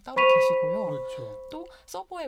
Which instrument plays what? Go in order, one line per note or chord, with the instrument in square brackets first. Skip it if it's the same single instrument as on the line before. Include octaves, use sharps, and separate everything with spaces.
[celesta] C5 B5 C#6 B6 D#7 F7